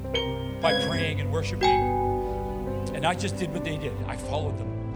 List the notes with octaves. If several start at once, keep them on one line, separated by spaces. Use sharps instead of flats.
A#4 C#7 G7
C#2 B4 F5 G#6
F#4 G5 G#5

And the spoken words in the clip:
by praying and worshiping. And I just did what they did. I followed them.